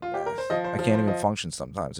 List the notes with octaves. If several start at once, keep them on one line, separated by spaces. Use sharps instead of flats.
F4
G4
A#4
C5
F3 D#5
C5
F3
C5
F3 D#5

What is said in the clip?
uh, I can't even function sometimes.